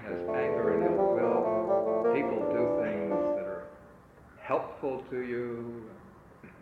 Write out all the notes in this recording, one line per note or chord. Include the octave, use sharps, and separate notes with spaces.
F2
D3 A3
E2
E2
F3
F3 G3
A2
A#3
F3
A3
A2
A2 G3
F3 A3
F3 A#3
A2 A#3
E2 D4
E3
E2
E2
F3 D4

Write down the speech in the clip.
has anger and ill will, people do things that are helpful to you.